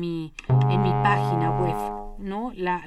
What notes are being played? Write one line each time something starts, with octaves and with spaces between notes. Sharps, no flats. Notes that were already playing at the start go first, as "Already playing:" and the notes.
G#2 C3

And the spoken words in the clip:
mi, en mi página web, ¿no? La,